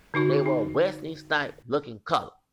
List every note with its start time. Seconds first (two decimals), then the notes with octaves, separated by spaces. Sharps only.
0.14 D3 D#4 F#4 C#6
0.46 D#4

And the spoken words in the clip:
They were Wesley Snipe looking color.